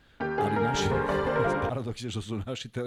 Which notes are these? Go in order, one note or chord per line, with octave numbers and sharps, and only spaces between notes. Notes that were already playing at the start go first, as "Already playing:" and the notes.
D#2 G4
D3 G3 G#4
D#2 A#4
D3 G3
D#2 C5
D3 G3 D5
D#2 C5
A#4
D3 G3 F4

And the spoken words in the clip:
ali naši, paradoks je što su naši